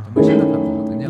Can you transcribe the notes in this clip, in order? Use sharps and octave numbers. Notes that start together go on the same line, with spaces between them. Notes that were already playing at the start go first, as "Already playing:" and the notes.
D#3 A3 C#4 E4 G#4